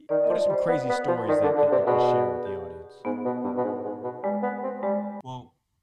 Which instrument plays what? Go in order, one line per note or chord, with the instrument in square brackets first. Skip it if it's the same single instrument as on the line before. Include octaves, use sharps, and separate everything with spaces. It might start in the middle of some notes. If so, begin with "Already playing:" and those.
[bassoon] D#3 [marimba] D5
[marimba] D#5
[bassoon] F3
[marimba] D5
[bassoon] G3
[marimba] C5
[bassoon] B3
B3
F3
[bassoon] D#3 [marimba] D5
[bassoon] D3 [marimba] D5
[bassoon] D3 [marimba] D5
[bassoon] C3 [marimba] B4
[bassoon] B2 [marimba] G#4
[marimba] G4
[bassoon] G#2 [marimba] B3
[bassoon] B2
G2
B2
G#2
G#2
B2
[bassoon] G3 [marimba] G#3
[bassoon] B3
C4
[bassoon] G3 [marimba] G#3